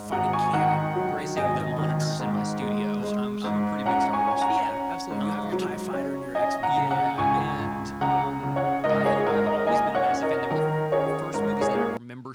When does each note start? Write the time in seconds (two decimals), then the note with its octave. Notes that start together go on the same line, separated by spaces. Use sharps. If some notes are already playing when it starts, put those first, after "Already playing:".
Already playing: G#2
0.12 G#1 F#5 A#5
0.33 G#5 C#6
0.53 D#3 F#5 A#5
0.96 F#3
1.37 G#1 D#5 G#5
1.78 D#3
2.19 G#2
2.61 G#3
3.03 G#3
3.44 G#2
3.86 C#4 F#5 A#5
4.13 G#5 C#6
4.27 C#4 G#5
4.41 F#5 A#5
4.69 C#4
5.10 G#2
5.52 F#3
5.93 C#4
6.35 C#4 D#5 G#5
6.63 F#5 A#5
6.77 C#3
6.90 F#5 A#5
7.18 C#2 G#5 C#6
7.59 C#2
8.01 C#3 F#5 A#5
8.43 C#3
8.56 C#5 F#5
8.84 G#2 A#4 D#5
9.01 D#5
9.05 G#4 C#5
9.26 G#2 A#4
9.47 A#4 D#5
9.67 A#3 D#5 G#5
9.95 C#5 F#5
10.10 C#4
10.22 A#4 D#5
10.50 D#3 A#4
10.92 C#4 G#4 C#5
11.34 G#2 A#4
11.61 G#4 C#5
11.75 A#3